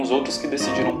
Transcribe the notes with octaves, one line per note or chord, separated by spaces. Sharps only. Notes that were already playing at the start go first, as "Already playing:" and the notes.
Already playing: F3 A#3 D#4
D5
G#2 F3 A#3 D#4 D#5